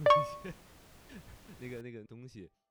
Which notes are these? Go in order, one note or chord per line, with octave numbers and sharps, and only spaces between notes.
D5 C#6